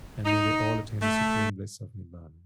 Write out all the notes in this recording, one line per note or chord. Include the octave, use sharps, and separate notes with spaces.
D#4
A3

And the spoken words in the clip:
and may they all attain the supreme bliss of Nibbana.